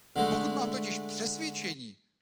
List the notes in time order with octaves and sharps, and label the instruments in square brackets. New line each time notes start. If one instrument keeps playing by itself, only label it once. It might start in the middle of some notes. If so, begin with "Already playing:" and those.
[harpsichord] D3 G#3 A3